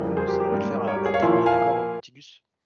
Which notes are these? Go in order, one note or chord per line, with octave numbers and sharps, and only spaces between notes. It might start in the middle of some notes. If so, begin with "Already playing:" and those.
Already playing: F2 C#3 E3 G3 A#3
G#4 C5
G4 A#4
G4 A#4
G#2 G3 A#3
A#4 C#5
G4
G#4
C#5 F5
A#2 F3 A#3 E4 G#5 C6
F5 G#5